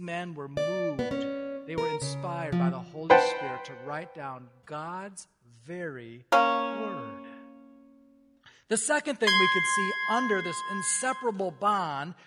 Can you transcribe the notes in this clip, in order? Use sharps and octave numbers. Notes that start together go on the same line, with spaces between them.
D5
B3
C#4
A#4
C#3
F3
B4 C5 F#5 G5 A5
A#3 C#4
C6 G#6